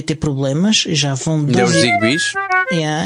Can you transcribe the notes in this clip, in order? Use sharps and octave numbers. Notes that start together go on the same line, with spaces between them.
F#5
C#5
F5
E5
G#6
G4
F#4
C5